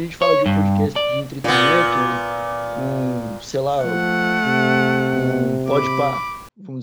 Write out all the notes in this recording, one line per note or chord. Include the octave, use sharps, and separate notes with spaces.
C#5
G2
D5
A#2 B3
F3 A3 F#5
C3
B5 D6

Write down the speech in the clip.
gente fala de um podcast de entretenimento, um, sei lá, um podpar, vamos